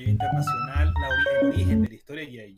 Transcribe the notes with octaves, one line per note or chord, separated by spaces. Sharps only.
G#2
F#5
D3
E6
D#2
A#5
G6
C#5
C#4
F#2
A3